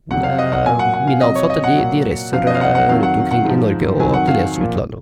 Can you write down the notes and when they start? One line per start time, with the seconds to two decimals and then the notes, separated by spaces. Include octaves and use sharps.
0.10 F2 C3 F#3 F#5
0.24 F5
0.39 D#5
0.52 F#5
0.66 A#2 F#3 G#5
0.79 F#5
0.93 F#5
1.07 F5
1.21 F2 C3 F#3 D#5
1.36 C#5
1.50 D#5
1.64 F#5
1.77 A#2 F#3
2.32 F#2 F3 F5
2.47 D#5
2.55 F5
2.61 F#5
2.75 F#5
2.89 F2 D#3 F#3 F5
3.03 F#5
3.31 F#5
3.45 G#2 F3
4.00 F2 D#3 F#3 G#5
4.13 F#5
4.27 F5
4.55 F3
4.60 A#2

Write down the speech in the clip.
eh, mine ansatte de, de reiser eh, rundt omkring i Norge og til dels utlandet